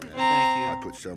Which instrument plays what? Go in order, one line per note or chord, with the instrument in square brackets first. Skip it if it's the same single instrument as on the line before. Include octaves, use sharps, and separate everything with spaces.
[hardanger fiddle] C4 A#5